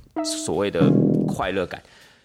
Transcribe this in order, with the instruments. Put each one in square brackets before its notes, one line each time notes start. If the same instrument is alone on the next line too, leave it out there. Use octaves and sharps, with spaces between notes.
[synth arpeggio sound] D#4 E5
[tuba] E1 [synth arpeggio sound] C3 C#4 F4 [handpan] D#3 G3 A#3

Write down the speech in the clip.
所谓的快乐感，